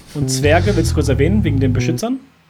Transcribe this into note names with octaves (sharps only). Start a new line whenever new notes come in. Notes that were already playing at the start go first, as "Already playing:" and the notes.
C3
F#1
A#1
E1
D1
G#1
B2